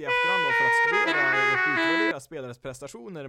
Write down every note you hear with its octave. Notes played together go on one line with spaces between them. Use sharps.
B4
A#4
A#4
G#4
E4
F#4
G#4
F#4
E4